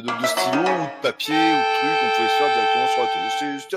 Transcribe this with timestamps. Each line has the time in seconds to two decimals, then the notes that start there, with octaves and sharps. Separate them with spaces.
0.08 A#3
0.24 E5
0.37 F#3
0.53 D#3
0.66 C#3
1.27 A4 G5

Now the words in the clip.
de, de stylo ou de papier ou de trucs, on pouvait se faire directement sur la télé. C'était